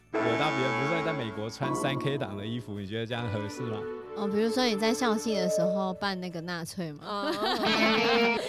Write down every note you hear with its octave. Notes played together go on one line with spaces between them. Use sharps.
A2 C#4 E4 A4 E5
A#1 F3 D#4 B5 C#6
D4 B4
B3 F#4 A4
D3 A4
D5 D#5
A3
A#3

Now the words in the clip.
惹到别人，比如说你在美国穿三 K 党的衣服，你觉得这样合适吗？哦，比如说你在校庆的时候办那个纳粹嘛？哦、